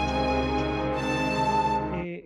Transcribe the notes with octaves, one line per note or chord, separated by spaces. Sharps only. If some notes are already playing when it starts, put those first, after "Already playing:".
Already playing: C#2 C3 D#3 G#3 C4 G#5
A5